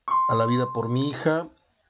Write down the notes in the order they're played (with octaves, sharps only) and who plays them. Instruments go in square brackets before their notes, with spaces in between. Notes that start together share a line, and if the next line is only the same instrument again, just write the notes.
[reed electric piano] C6 C#6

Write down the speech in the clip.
a, la vida por mi hija